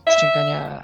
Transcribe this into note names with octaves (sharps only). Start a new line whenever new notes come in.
E5